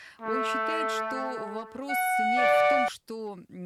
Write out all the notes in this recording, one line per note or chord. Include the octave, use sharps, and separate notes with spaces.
A3
F#5
D5